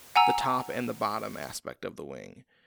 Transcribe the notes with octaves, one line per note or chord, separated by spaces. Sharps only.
F#5 G#5 A#5 E6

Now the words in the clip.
the top and the bottom aspect of the wing.